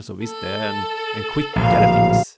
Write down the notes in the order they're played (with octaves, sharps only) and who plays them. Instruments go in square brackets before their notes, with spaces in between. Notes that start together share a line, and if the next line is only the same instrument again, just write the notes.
[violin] A4
[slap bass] D1 A#1 [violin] F5